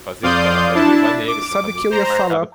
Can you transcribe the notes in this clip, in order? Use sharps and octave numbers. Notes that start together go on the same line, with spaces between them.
F2 D5 F5 C6 D#6 G6
D4 E4 A5
D6
C5 A#5